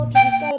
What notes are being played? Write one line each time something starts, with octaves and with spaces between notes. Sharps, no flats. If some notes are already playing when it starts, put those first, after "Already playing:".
Already playing: A#2
G5